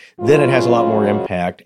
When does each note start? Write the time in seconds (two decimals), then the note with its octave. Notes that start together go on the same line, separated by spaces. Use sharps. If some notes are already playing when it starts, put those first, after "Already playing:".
0.19 F#2 C#3 F3 G#3 C#4 F4
0.91 F#4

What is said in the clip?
then it has a lot more impact.